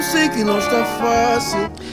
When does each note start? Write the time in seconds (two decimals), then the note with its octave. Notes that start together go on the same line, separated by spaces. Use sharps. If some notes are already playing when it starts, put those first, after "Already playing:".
Already playing: F3
0.47 D4
1.00 C#4
1.53 E4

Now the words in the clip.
sei que não está fácil.